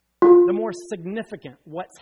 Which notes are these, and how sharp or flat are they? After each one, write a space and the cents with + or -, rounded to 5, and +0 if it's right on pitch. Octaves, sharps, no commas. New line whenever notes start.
F4 +10